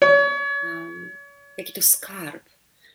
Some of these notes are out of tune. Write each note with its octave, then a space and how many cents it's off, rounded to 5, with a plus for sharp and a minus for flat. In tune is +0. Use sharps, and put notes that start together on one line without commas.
C#5 +35